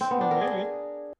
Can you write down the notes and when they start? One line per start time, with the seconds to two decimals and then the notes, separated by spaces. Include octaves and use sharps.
0.01 C4
0.11 B3
0.21 D4
0.31 A#4
0.41 G#4